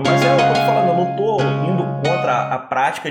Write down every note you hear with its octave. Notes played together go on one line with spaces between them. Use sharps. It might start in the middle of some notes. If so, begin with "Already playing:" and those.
C#3 G#3 C#4 F4 C#5 F5
F5 G#5
D#5 F#5
F5 G#5
C#3 G#3 C#4
D#5 F#5